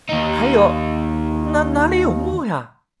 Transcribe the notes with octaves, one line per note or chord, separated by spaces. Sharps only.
D#2 D#4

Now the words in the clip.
还有哪哪里有墓呀？